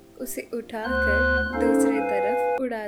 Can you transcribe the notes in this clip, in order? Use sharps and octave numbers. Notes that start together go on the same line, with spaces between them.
D2 B3 C5 C6 F#6
C#4 D#4 A4 C5 F5
B4 F5 G#5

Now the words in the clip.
उसे उठाकर दूसरे तरफ़ उड़ा